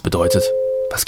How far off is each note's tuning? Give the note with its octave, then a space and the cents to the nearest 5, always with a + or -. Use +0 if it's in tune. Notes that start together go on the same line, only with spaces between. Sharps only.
G#4 +45 C5 +0